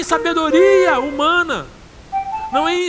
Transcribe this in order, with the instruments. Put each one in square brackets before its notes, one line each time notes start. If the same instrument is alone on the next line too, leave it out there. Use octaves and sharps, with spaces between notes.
[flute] A#4
C5
G5
A5
G5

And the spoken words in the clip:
em sabedoria humana, não é em